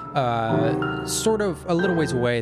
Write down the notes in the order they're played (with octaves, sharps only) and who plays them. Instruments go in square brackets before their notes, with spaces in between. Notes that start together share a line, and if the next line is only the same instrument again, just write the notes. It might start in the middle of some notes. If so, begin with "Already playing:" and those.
Already playing: [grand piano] C#3 E6
C3 D#3 F#3
F6
A2 F3 G6